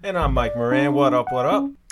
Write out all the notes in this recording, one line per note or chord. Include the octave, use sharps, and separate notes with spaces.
G#1
D5
D4
F#5
C#4